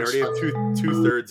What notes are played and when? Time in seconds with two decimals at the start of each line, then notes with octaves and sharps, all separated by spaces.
0.22 B2 A4
0.55 G#3
0.88 B2 E4